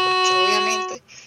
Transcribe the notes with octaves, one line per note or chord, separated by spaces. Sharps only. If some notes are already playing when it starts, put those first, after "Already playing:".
Already playing: F#4